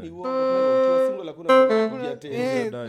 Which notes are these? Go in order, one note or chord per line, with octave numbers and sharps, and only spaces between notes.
C4
C4
A3